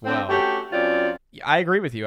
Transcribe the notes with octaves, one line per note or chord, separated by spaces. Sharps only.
D3 C4
A3 C#4 F#4 G4
F#2 C4 C#4 F4 D5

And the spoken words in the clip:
well. I agree with you.